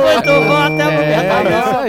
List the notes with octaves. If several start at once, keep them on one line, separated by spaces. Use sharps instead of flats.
D#3 D7